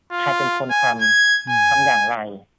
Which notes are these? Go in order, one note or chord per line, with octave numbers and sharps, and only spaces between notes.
F4
G#5
G#6
G#5